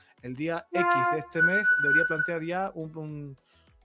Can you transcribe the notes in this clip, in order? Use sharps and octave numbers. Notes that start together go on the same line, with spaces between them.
F4
F#6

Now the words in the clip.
el día X de este mes debería plantear ya un un